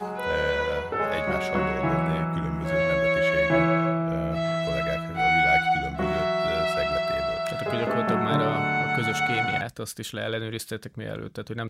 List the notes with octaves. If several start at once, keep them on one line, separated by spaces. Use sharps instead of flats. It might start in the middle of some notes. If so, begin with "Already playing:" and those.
Already playing: F#3 G#3 F#4 G#4
B4
A4
G#3 G#4 C#5
F#3 F#4
F#3 F#4
E3 E4
C#5
E3 E4
E5
F#5
F#3 F#4 E5
G#3 G#4
G#4
A3 A4
F#3 F#4
D3 D4
F#5